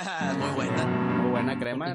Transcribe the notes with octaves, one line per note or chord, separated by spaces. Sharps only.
F#2 C#3
G1 G2
F#2 B2
A2
G1 G2
F#2
G2
F#2
G2
F#2
G2